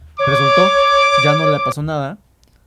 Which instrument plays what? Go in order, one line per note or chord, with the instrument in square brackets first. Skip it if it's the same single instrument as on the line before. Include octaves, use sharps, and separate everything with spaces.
[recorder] C#5 [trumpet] D6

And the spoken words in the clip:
Resultó, ya no le pasó nada.